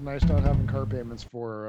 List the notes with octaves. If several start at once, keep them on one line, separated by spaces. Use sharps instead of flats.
E3
F#2
E3
C3
G#2